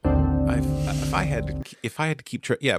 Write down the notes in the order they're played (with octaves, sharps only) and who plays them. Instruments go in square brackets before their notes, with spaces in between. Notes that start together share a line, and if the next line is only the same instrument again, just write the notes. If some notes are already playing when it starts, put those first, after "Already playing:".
[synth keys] A1 D#2 D3 C4 D4